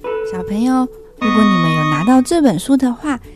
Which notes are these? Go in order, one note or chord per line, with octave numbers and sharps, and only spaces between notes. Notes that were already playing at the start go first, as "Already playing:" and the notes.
A4 B4
B3 D#5 C#6 D#6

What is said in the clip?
小朋友，如果你们有拿到这本书的话，